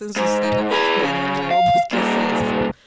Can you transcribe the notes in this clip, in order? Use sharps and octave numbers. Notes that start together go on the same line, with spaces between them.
G#2
G#4 B4
C#3
F5
A#2 G3